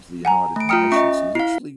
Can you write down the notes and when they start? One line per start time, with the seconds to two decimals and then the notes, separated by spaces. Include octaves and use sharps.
0.25 F#5 G#5 A#5
0.56 A3 D7
0.69 F4 G5 A#5 D#6 F6 C#7
0.92 C#4 D#5 E5 C#6
1.35 E4 F5 C7